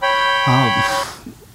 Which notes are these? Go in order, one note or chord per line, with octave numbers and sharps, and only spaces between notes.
C#5 G5 B5